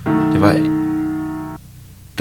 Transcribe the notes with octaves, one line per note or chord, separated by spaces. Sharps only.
D#3 F#3 A3